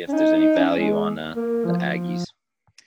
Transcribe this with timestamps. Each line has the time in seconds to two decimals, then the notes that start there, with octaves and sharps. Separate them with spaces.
0.08 C#4
0.13 D#4
0.35 D#4
0.57 C#4
0.78 G#3
1.36 A#3
1.65 F3